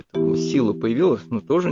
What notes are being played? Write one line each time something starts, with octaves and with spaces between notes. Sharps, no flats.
E3 B3 E4 G4